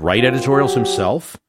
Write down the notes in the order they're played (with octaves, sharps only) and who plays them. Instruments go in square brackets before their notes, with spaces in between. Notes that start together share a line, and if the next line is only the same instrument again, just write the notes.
[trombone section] F#2 C4 F4
F#3 G4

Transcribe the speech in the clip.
write editorials himself